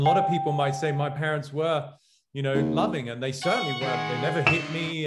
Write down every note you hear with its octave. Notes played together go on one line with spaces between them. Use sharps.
G5
D#2
F#5 C#6
D#3 G#3 G#4
D#3 D4 D#5 E7